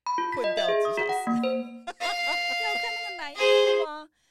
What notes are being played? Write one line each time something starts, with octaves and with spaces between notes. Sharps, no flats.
B5
F4
B6
D#5
E5
G#4
D#6
F#4
F#5
A#3
C5
F5
G#4 C5